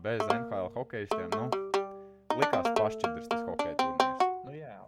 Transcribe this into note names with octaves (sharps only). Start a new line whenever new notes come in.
A3
A#3
A3
A3
G3
G3
D#4
D4
C4
A#3
A3
A#3
A#3
D4
C4
C4
F#4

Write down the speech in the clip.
bez NHL hokeistiem, nu, likās pašķidrs tas hokeja turnīrs. Nu, jā,